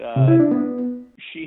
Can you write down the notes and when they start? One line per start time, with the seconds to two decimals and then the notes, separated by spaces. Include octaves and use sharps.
0.16 C3
0.28 E4
0.40 D4
0.51 B3